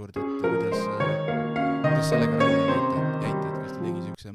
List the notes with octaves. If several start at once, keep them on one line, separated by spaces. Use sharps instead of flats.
C#4 G#4
F3 A#4
G#3 C5
D#3 C#5
A#3 F5
C#4 F5
D#3 D#5
A#3 D#5
C#4 C#5
C3 C5
D#3
G3
C4
F3